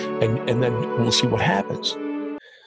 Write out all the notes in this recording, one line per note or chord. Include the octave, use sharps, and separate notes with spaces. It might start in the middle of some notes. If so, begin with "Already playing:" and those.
Already playing: D3 F#3 A3 C#5
B4
G#3 D4 A4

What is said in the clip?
and, and then we'll see what happens.